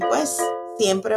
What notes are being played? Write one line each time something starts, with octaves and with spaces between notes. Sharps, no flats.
F4 A4 C5 D5 F5
D5
F4 A4 C5 D5 F5